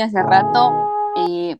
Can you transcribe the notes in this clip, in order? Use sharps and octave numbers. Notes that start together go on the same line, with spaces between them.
A2 C#3 G#4
B2 D#3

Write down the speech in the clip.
hace rato, eh,